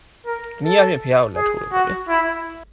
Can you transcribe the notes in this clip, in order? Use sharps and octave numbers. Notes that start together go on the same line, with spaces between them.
A#4
A4
G#4
F#4
E4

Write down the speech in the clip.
ဒီနည်းအားဖြင့်ဖះကိုလက်ထိုးတယ်ပေါ့ဗျာ